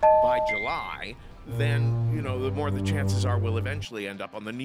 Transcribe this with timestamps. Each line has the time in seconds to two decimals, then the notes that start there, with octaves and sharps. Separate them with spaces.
0.03 D#5 A5
0.49 C7
1.46 A#2
2.22 G2